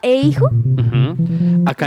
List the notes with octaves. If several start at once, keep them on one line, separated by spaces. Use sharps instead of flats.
C#3
C3
A#2
C3
A#2
C3
E3
E3
F3